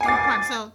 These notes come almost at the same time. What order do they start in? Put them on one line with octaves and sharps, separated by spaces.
G#5 C7 D6 A6